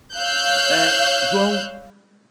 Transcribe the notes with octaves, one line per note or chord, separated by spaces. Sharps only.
C#5 F5 E6 F#6 G6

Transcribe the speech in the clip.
é, João